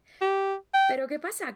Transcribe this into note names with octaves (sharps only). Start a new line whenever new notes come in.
G4
G5